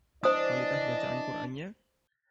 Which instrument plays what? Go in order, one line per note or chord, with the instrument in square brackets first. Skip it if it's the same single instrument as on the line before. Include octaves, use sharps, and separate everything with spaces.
[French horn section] E3 E4 D#5 [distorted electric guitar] D4 [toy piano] C5 D#6